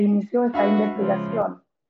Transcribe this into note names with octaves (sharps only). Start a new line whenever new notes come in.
D4 F#4 B4 E5 F5
C#3 F3 G#3